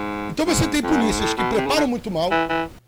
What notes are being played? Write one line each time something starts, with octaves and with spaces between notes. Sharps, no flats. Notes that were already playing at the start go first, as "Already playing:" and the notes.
Already playing: G#2
G#2
F2
F#2
G2
G#2
A2
B2
C#3
C3
C#3
D3
E3
E3